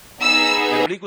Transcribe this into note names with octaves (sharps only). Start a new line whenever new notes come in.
B3 D#4 G#4 E6